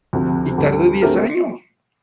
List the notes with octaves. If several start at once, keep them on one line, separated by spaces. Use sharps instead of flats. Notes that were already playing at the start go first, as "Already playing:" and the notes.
D2 C3 F3
D2 D3 G3
D3 A3 C4 G4 A#4